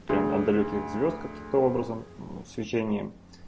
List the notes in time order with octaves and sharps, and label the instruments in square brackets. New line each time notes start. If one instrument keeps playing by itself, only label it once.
[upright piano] D2 [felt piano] G#4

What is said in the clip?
прям от далеких звезд каким-то образом, свечением